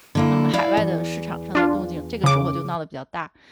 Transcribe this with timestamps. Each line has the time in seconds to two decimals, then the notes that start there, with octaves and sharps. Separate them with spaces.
0.15 D3 A#3 E4
0.53 E4 D5 F5
0.77 E2
1.55 D4 F4
2.24 C#3 D6